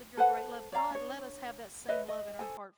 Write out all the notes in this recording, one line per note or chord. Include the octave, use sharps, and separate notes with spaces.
A4 B4 C5 F#5
C#5 D5 F5 A#5
D4 C#5
B4 C#5 D#5 E5
D#5
A4 C5 G#5